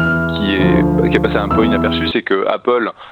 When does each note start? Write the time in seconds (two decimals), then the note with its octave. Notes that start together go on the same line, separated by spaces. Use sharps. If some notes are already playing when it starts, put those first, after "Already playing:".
Already playing: E2 E3 F6
0.59 D2 D3 F3
1.51 E2 E3 E6